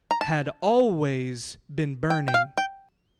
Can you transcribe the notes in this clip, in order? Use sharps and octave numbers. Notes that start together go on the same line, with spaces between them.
A#5
A5
G5
G5
F5
G5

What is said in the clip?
had always been burning.